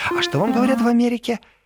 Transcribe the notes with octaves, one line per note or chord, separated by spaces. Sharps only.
F4
C4
G#3
A#3